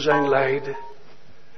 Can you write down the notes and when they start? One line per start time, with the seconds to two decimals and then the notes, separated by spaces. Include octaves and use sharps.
0.11 G#5 B5 C#6 G6
0.38 A4
0.73 A#5